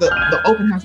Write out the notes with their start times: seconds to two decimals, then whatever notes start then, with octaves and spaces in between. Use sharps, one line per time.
0.06 G6
0.11 F6
0.17 D#7
0.22 G#6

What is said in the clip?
the the open house